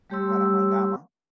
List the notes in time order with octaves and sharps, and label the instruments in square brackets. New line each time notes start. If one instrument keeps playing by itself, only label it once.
[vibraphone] G3 A3 G4 C#5 C6 E6